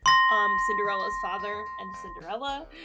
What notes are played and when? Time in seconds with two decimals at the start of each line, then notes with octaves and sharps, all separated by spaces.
0.06 C6 A#6